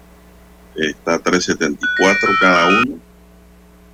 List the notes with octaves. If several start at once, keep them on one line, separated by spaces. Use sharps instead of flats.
F#6
A#6
D7
E6
F6
D#6
D#7